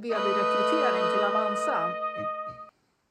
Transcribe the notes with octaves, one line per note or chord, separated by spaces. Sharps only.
A3 B4 D#5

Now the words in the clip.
vd-rekrytering till Avanza.